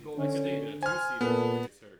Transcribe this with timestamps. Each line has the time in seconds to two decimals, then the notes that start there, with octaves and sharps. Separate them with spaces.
0.18 D3 C#4
0.83 C5 G#5 F6
1.21 A#2 B3 A4